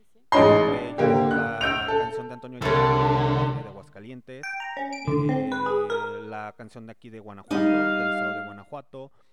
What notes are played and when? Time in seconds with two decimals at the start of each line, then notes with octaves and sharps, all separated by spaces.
0.32 A1 G#3 D#4 C#5 C6
0.67 D4
0.98 D3 A#3 G4
1.31 F#6
1.61 E6 G6 D7 F7
1.88 A4
2.62 C2 D3 A4 C#5
4.43 G5
4.60 A#5
4.77 C#4
4.93 D7
5.08 D3
5.29 C4
5.52 B4
5.66 G#4
5.90 A#4
7.50 G3 D#4 F5